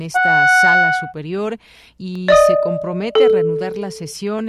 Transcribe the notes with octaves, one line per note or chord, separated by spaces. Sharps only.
F#5
D5 D#5 D#6
A4